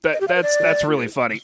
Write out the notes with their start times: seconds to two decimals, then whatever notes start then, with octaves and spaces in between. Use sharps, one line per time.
0.13 D#5
0.21 G4
0.28 F5
0.35 B4
0.42 D5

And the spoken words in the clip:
That that's So that's really weird. funny.